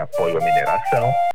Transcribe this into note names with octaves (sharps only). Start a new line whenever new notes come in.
D5
F5
A5
G5
D5
F5